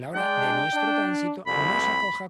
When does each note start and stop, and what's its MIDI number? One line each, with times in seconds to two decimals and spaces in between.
0.15 0.63 56
0.15 0.63 62
0.15 1.13 79
0.74 1.32 62
1.47 2.02 36
1.47 2.02 41
1.47 2.23 83